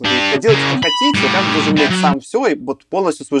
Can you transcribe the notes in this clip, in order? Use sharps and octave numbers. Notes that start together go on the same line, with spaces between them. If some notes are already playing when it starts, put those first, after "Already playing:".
D4 G4
C#3 A#3
B5
A2 G3
G3 E4
F#3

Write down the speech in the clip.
Он говорит, да делайте, что хотите, каждый должен уметь сам все и вот полностью свою